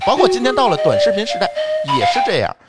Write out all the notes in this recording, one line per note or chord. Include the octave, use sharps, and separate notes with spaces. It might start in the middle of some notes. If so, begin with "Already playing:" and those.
G5
F#4
G#4
G5
D#5
D5
F5
D#5
B5
F5
G5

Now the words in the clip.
包括今天到了短视频时代，也是这样。